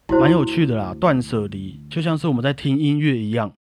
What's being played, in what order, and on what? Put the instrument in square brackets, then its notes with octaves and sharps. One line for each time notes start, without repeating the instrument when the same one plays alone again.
[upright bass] D2 [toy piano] E4 F#4 C5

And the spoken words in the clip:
蛮有趣的啦，断舍离就像是我们在听音乐一样，